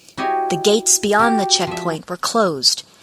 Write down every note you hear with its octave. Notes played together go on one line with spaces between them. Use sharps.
E4 F#4 G4 C#5 D#5 G#5
F#4 G4
F3 E5